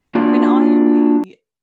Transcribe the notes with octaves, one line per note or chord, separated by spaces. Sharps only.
A#3 D4 F4 F#4